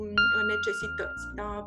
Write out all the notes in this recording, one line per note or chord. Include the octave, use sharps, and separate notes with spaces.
F6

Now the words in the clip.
uh, necesități, da?